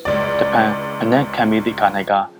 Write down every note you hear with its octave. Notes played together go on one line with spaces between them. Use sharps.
C#2 D5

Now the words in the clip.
တဖန်အနံ့ခံမိသည့်အခါ၌က